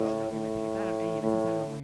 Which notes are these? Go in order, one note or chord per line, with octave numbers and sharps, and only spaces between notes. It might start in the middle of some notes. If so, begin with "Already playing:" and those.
Already playing: A2
A2
A2